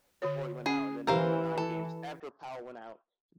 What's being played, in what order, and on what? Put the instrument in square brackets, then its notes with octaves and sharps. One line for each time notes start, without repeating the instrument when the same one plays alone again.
[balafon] D3 F#4 C#5
[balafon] C#4 [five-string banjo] G#4
[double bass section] E3 [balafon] G4 [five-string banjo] A#4 C5 F5
[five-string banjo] A4